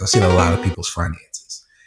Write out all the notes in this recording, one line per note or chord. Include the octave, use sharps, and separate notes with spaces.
F#4
G4
A#4
B3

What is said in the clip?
I've seen a lot of people's finances.